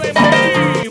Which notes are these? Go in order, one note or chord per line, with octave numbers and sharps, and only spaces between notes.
D3 G3 A#3 D#5
D5
C5 D#5
D3 F3 A#3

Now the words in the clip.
de maíz.